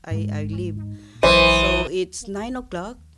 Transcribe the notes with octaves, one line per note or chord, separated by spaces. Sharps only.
G#2 G#3
A#1 E3 F#3 C5 D#6